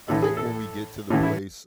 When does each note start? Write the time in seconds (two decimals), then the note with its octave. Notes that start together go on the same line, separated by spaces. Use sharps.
0.09 A2 E3 A4
0.22 G#4
0.37 A4
1.10 A2 E3
1.23 E4